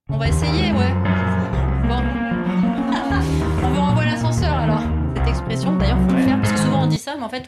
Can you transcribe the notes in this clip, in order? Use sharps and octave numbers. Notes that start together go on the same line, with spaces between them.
C#3
D#2
D#2
G#3
F#2
F3
F#2
A#2
F3
C2
C2
A#3
A#3
A#3
F3
F#3
A#3
C#4
C#4
D#2
D#2
D#2
D#2
F#3
A#2
A#3
A#2
D#2
D#3
A#3
D#2
C3
C2
F3
C3
F#3
C2
F#3
C4
G#2
G#2
D#3
D#3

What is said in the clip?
On va essayer, ouais. Bon. on vous renvoie l'ascenseur alors. Cette expression, d'ailleurs, faut le faire parce que souvent on dit ça, mais en fait